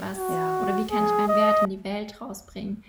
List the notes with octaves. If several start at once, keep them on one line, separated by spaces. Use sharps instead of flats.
F#4
G#4
D#5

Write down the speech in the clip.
Was, Oder wie kann ich meinen Wert in die Welt rausbringen?